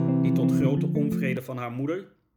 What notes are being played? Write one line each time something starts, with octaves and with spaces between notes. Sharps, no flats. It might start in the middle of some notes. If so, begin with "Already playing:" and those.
Already playing: C3 E3
C4
F3
C4
D3
F3
A3
F3